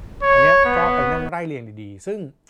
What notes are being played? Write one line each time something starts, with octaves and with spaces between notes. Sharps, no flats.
C#5
B3